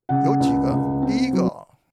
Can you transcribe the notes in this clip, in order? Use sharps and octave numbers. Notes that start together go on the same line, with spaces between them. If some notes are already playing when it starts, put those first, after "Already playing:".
C#3 F#5
C#2
C#2
C4
F#3